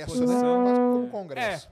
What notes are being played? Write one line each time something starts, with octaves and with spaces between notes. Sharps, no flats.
B3